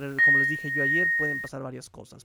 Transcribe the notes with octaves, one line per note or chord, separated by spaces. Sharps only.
A#6